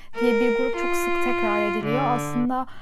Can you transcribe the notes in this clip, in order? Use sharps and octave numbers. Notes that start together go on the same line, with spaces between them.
A#4
F4
D3